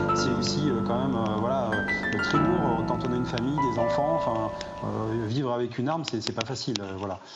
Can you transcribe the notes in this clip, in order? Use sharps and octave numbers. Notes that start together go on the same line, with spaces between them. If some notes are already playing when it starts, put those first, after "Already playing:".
Already playing: G1 G2 D3 F3 F6
E6
F6
G6
B6
A6
F6
B1 A2 E3 E6
B5
D5